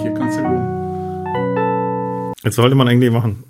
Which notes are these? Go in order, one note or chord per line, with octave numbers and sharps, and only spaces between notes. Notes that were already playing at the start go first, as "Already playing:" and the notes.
Already playing: A2 F#3 A3 D#4 D#5
D#4 D#5
F#2 D#3 F#3 F#4 F#5
A5
B2 F#3 C#4 B4 B5
A4 A5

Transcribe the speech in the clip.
Hier kannst du glauben. Jetzt sollte man eigentlich machen.